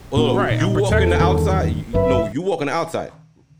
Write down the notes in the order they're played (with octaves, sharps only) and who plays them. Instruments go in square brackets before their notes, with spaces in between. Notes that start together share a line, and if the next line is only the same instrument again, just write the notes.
[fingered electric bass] A#2 A#3 C#4 [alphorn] F#4
[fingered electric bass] A#2 [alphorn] D#4
[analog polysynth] E2 [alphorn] A4
[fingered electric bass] G2 D#3
[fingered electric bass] G1 F#2 [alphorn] B4 [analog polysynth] E5